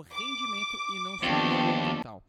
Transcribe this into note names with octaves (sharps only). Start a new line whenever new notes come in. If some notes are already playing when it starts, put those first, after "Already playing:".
D6
D#2 D3 F3 B3 C4 D4